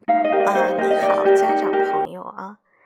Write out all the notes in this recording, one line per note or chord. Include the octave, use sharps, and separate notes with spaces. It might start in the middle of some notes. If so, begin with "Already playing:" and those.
D#4 F5
D#5
G4 A#4
D5
D#4 C5
G4 A#4 D#5
D#5
D#4 D5
G4 A#4
D#4
G4 A#4